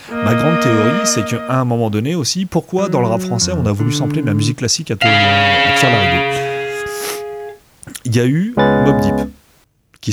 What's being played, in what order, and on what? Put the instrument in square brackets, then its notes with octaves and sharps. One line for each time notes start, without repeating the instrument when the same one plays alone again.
[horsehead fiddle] A#3 D#5
[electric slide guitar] F#3
F2
D3
[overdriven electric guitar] G#4 F5
[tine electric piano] C#2 G#3 B3 C#4 B4 A6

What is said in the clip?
Ma grande théorie, c'est qu'à un moment donné aussi, pourquoi dans le rap français, on a voulu sampler de la musique classique à, te, à tir larigot? Il y a eu Mob Deep, qui